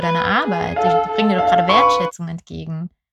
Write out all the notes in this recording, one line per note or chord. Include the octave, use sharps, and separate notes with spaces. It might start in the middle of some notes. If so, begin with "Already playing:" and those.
Already playing: B4
G#4
A4 F5
A4
F5
B4 C#6